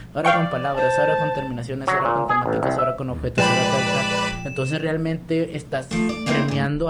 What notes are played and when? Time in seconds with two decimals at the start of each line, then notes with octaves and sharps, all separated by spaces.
0.25 D5 F5 G5 C#6
0.78 C5 A5
1.87 F#3
2.05 A#2
2.29 G#4
2.46 A1
2.63 C2
2.79 E5
3.38 A#2 F3 G#3 B4 D5 G5 B5 E7
5.91 F3 A3
6.09 D5
6.26 A#3 C4 D#4 E4 A4 C5
6.48 D2 G#2